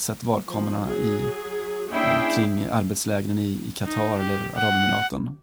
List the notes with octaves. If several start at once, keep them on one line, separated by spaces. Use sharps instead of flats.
F3
F#3 G#4
A#3 C#4 D4 E4 G#4 G5
D#4
G4
F#5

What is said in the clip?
Sätt VAR-kamerorna i, eh, kring arbetslägren i, Qatar eller Arabemiraten.